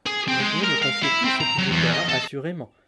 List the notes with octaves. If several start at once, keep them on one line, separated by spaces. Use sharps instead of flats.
G#4
C4
G#3
A#4
F5
E4
C4
A#5
F#3
E2
D#5
A4